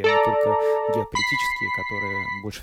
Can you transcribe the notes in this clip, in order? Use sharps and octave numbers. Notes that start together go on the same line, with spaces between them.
A4 D5 A#5
B5 B6 C7